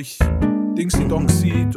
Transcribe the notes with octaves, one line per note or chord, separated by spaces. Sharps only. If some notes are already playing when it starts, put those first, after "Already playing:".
A1 D#2
G#3 A#3 D4
F1 G3 C#4
F#2 E3 F#3 A3
D2 G#2 B3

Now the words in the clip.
ich Dingsy Dongseed